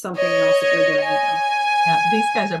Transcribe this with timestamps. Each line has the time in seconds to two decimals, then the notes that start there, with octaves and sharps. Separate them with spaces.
0.16 C#5 D#5
1.01 G#5